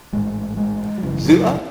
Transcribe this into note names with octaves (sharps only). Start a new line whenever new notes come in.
A1 G#2 G#3
G#3
F#3
G#1 F#2 C#3 E3
F#3